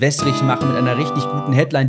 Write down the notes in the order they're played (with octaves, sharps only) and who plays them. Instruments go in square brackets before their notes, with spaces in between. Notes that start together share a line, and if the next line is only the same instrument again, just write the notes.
[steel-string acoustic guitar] G#3 D4 [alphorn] E4 [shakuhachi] G#4 [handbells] D#6
[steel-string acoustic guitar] B3 [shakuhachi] D6
[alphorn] G2